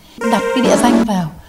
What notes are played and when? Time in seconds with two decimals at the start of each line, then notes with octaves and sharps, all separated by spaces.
0.21 A#4 C5
0.64 F#3 G3 A3 C#4 D4 E4